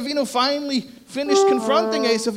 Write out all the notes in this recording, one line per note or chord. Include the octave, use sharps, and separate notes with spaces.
G4
A3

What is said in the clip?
Avinu finally finished confronting Esav,